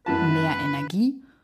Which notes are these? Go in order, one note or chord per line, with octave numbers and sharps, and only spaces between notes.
F#2 E3 B4 A5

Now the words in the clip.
mehr Energie,